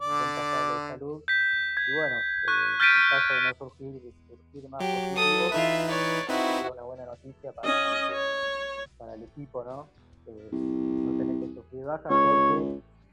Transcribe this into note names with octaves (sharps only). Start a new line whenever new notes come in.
D3 D5
G6 B6
G#6
C#6 F#6
F6 G6 A6 B6 D7 D#7
F#3 G4
A4 D#6
E3 D#4 F4 B4 E5
C#5 D5
C4 D#4 E4 F#4 B4
C#4 D#5
C#5
C2
C#2 C#5